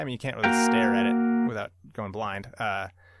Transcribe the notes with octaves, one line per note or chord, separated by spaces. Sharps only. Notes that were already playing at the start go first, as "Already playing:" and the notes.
A#3 F#4 A#4 F5 G5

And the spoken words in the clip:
I mean you can't really stare at it without going blind uh,